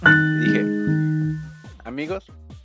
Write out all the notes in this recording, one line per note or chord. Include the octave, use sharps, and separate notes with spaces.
D#3 F#6 A6
G#3 D#4
D#3